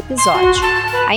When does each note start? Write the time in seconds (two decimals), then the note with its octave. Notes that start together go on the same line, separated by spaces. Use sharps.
0.18 C6
0.34 F#4
0.62 A5
0.93 B4